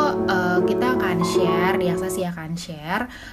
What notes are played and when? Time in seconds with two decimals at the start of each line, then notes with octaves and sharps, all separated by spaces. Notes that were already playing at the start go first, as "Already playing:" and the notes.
Already playing: A2 F#3 A3
0.19 A2
0.57 F#3 A3
0.95 A2 B5
1.21 C6
1.34 F#3 A3
1.47 C#6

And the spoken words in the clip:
eh, kita akan share, Diaksa sih akan share